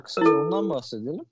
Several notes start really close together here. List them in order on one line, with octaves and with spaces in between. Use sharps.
A#4 E4 A4